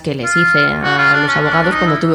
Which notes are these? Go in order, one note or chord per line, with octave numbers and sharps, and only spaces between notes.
F4
F#4
F4
D4
C#4
D4
C#4
D4
D#4
E4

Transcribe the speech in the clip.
que les hice a los abogados cuando tuve